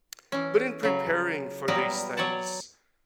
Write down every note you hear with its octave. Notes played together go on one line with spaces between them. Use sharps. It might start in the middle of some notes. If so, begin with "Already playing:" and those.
E3 C#4
C#3 F#3
A#2 F#3 G3 B3 A#4 B4
F#3 C#5 D5 F#5 A5